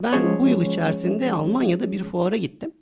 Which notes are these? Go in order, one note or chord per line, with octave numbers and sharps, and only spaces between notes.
F3 G#3 C#4 G#4 C#5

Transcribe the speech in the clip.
Ben bu yıl içerisinde Almanya'da bir fuara gittim.